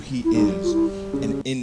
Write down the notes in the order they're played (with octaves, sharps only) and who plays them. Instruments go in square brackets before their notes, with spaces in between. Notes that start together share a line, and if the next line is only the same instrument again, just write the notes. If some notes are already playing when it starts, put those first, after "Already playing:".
[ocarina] E4
[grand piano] G3 [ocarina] D#4
[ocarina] F4
E4
[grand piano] C#3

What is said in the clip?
He is, and in